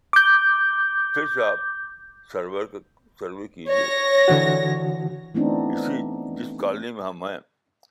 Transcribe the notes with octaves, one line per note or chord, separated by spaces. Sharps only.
D6 G6
C#5 A#6
D3 E3 F#4
E3 A3 B3 C4 D4 D#4